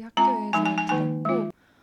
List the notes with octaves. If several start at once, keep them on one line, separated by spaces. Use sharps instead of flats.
G#3 C4 F4 A#5
F3 G#3 D#4 G#5
G#5
G#5
D#3 A#3 D#4 G#5
G#3 F4